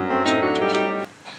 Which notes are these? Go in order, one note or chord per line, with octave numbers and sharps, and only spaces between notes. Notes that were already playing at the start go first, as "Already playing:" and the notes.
Already playing: F#2 F#3
A3 C4
A2 C4 D#4
D4 F#4
G3 D#4 G4
D#4 G4